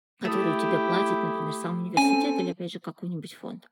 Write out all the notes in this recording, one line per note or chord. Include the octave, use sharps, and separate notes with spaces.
A3 E4 G4 A4 D#6
C4 C#4 A4 G#5